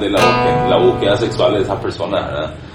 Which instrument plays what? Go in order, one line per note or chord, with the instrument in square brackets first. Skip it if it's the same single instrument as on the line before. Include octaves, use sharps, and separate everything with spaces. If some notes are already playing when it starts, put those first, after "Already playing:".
[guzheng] B2 A3 B3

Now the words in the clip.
de la, búsqueda, la búsqueda sexual de esas personas, ¿verdad?